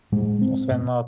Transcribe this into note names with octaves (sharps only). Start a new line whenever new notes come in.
A2 G#3
A2 C4
A2